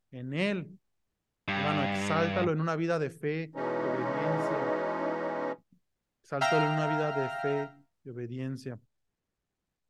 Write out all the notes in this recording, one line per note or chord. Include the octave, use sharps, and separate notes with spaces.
G2
B2 E3 G#3 C#4 D#4
E5 F5 G5 A#5 F6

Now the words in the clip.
en Él. Hermano, exáltalo en una vida de fe y obediencia. Exáltalo en una vida de fe y obediencia.